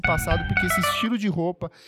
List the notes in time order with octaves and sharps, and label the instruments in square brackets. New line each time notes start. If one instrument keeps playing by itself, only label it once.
[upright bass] B2 [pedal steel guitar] F#5
[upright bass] A2
[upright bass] G2 [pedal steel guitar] G5
[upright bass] G2
[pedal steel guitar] F#5
E5
D5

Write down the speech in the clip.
passado, porque esse estilo de roupa